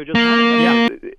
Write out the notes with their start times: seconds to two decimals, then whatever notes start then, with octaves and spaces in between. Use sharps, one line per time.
0.15 A#3